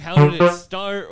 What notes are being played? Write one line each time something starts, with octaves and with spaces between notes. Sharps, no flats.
D3
F3